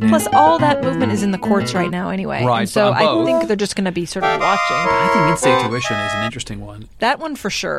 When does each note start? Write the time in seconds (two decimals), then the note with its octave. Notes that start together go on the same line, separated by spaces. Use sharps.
0.01 A3
0.19 G#4
0.32 G5
0.46 B4
0.59 C3
0.70 C#4
0.83 E3
1.00 G#2
1.17 B3
1.45 A3
1.60 B2
1.75 F3
3.12 E4
4.22 G4 A4 D5 E5 F5 G5
4.40 D#5 F5 C6 D6 D#6
4.85 E4 A#4 C#5 C6
5.43 C4 G4 B4 C5 F#5 A5
5.70 C#6
5.85 D#5 E5 G#5